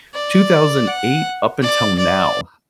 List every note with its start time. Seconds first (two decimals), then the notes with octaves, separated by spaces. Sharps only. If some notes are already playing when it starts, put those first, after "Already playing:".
0.15 D5
0.87 F#5
1.62 D5
1.99 D5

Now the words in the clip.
2008 up until now,